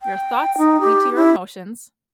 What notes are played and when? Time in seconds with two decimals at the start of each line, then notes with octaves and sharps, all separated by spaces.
0.01 G5
0.58 D#4
0.81 G4
1.16 E4